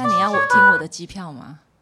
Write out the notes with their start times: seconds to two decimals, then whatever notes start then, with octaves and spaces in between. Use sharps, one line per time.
0.04 D5
0.33 C#5
0.50 B4